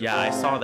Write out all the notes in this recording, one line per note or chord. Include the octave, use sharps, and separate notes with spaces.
C3 F3
A#3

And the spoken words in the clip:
yeah, I saw rappers.